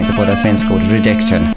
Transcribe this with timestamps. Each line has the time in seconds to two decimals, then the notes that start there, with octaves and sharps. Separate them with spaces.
0.02 A3
0.12 A#3
0.16 A3
0.31 A#3
0.45 A3
0.60 A3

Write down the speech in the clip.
jag inte på det svenska ordet, rejection,